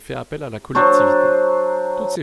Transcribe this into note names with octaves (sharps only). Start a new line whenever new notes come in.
F#3 D4 C5 C#6